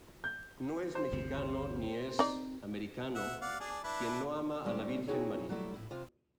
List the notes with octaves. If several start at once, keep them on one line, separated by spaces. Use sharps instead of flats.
G6
C5
G1 D2 C3
C4 D#4 D5
E5 F#5
D5 F5 F#5
D4 G#4 D5
D4 E4 B4
G3 G#3 C#4 D#4 C5 D5
C4 D#4 E4 F#4 G#4 C#5
F#3 G3 A3 E4
A2 E4
C3 F4 C5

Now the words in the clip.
no es mexicano ni es americano quien no ama a la Virgen María,